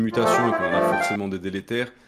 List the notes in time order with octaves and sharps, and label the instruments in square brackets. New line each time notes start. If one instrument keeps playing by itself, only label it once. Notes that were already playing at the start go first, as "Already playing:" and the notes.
[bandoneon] A#2 F3 A3 F4
A4
G4
F4
E4
C#5
G2 F3 A3 D5
G5
F5